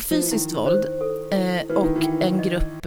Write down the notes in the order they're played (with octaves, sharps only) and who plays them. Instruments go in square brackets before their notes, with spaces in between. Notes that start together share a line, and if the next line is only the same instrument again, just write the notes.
[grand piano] F3
E3
[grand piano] D#3 [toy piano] E4
[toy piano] C5
A4
E4
[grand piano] E3 [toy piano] B4
[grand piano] D#3
E3
[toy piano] G5
D#5